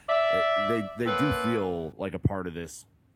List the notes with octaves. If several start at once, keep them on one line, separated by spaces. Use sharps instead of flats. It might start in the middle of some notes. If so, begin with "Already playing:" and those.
D5 E5
A#3 C4 C#4 A4 B4